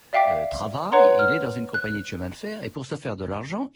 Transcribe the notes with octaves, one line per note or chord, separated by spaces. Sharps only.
D5 E5 F5 G5 D6 B6
B4 C#5 F#5 A#5 C6
F6
F#6